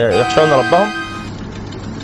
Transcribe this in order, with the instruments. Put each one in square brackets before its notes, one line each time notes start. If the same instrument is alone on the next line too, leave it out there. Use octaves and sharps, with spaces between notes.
[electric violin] E4 G6 [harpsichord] F#5 G5 [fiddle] C6 D#6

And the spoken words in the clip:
يخشون ربهم.